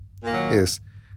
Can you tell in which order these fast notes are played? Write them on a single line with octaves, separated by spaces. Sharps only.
A#2 A#3 D#3 F#3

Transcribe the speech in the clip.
es,